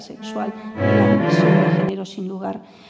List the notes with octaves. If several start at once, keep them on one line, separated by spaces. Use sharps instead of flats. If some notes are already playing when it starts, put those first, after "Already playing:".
A3
G#2 B2 G#3 B3 C#4 E4
D3 E3 F#3 G3 D4 F4